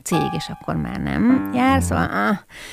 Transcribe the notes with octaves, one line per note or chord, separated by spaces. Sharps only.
G5 G#5 D6
G2
F2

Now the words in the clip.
cég, és akkor már nem jár. Szóval, ah,